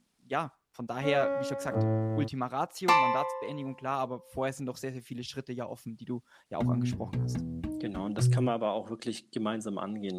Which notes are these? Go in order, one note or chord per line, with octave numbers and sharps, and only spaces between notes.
C#4
A2
C5 A5 B5 D6
B2
F#2
B1
E2
D#4
D4
B2